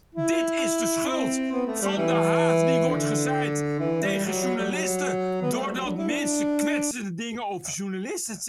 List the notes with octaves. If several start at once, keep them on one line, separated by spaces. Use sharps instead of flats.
E4
C4
B3
A3
G3
E3
D3
E3
G3
F#3
F#3
G3
F#3
B3
A3
G3
F#3
D4
E4
D4